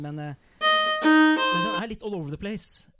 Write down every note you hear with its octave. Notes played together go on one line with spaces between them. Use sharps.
D#5
D#4
C5